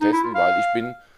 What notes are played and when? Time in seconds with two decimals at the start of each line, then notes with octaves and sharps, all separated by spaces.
0.01 D#4
0.12 E4
0.24 F4
0.35 F5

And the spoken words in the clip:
Testen, weil ich bin